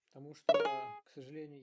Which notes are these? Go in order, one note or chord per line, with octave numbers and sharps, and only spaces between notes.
E5
C#5
A#4
G#4